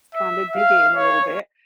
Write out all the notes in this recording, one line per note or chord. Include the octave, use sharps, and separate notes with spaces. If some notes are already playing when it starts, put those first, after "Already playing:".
E5
F5
C#5